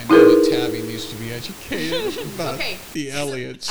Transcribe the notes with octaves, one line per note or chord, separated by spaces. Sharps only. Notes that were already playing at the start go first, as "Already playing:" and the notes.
D#4 E4 G#4 A#4 B4